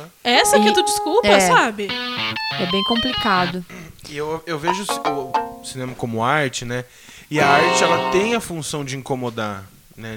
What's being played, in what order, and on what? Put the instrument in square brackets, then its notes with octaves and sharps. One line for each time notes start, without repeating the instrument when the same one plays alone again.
[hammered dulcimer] G#4
[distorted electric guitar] B3
A2
A5
C#3
C6
D#5
G#4
C#2
[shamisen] A#5 B5
A#3 C#4
F3 A4 G5
A#3 C4 A5
[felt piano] B1 G#4 F6 [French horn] C3 [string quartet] F#4 C5 [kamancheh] A#5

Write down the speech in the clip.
Essa que é E- a tua desculpa, é. sabe? É bem complicado. E eu, eu vejo o cinema como arte, né? E a arte, ela tem a função de incomodar, né?